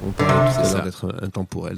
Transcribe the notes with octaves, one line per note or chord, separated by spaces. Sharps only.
D3
C3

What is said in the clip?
on parlait tout à l'heure d'être intemporel.